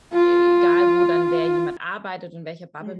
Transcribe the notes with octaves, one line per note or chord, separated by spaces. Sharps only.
F4